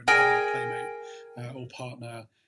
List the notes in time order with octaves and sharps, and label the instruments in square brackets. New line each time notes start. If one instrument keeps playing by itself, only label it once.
[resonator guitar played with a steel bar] G#4 A#4 G5 G#5